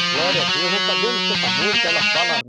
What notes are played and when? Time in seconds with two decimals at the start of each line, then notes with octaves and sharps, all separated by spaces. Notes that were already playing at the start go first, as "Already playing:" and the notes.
Already playing: F3
0.14 C3
0.23 C#3
0.31 D#3
0.40 F3
0.49 F#3
1.35 F3
1.48 F#3
1.61 G#3
1.74 A#3
1.89 G#3
2.02 G#3
2.17 A#3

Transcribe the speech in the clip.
glória a Deus. Nós sabemos que essa música ela fala de